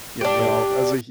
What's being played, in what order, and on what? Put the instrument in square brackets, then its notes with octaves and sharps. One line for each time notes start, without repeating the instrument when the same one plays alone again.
[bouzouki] D4 G4